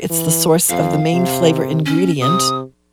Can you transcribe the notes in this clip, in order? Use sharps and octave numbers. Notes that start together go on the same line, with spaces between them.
E3
F2 F5
C3
C#4
C3 D#6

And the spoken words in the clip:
It's the source of the main flavor ingredient